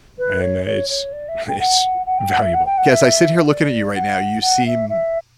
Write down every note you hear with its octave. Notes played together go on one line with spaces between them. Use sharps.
B4
C#5
C#5
C#5
D5
E5
G5
F#5
F#5
G5
F#5
E5
F#5
G5
F#5
E5
D5
F#5
F#5
E5
E5